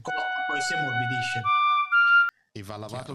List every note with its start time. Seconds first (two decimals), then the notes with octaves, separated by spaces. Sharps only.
0.07 F#5
1.44 D6
1.92 F6